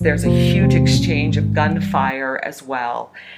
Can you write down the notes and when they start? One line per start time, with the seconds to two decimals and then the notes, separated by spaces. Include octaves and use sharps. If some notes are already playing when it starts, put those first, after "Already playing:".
Already playing: B1 A2 F3
0.25 E2 C3 F3 A#3
0.59 E2 C3 E3 G#3 C4
0.94 C2 A#2 F#3 A#3 C#4
1.28 A#1 G#2 D#3 G#3
1.63 G#1 G2 E3 G3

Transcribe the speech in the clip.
There's a huge exchange of gunfire as well.